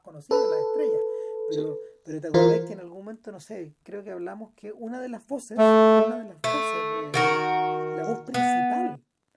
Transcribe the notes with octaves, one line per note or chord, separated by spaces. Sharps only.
A4 B4
E3 F4 A#4 C5
A3
A3
D#3 F#4 A#4
B3